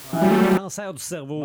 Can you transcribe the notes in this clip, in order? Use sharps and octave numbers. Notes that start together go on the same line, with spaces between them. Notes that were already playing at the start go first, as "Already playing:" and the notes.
E3
F#3 G3
A3
G3